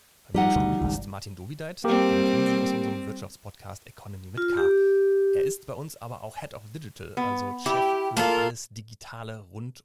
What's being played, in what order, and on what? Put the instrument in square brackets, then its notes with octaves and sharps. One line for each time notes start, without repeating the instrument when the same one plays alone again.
[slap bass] F3 [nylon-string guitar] G3 D#4 F#5
[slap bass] D2 B2 D3
G#1 C#2
[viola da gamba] G3 C4 [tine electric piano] A#3 G4 A#4
[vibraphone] F4
G4
[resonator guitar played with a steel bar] B3
[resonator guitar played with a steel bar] E4 [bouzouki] G4
[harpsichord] A#3 A5 [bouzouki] F4 A4 A#4